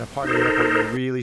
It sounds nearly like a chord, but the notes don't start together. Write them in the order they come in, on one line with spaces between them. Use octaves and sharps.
D#4 C5 A4 A#4